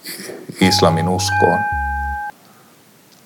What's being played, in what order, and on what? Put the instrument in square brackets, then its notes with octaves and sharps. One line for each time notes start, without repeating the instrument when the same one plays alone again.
[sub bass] G2 [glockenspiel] G#5
[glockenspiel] G#5 G6
[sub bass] C#2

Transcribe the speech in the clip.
islamin uskoon.